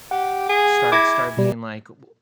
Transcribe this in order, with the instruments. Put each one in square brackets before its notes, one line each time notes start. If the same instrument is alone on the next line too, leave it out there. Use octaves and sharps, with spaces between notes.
[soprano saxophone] G4 [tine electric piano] F#5
[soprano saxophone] G#4
[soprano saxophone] E4 [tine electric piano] D6 G#6 A#6
[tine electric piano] B2 G3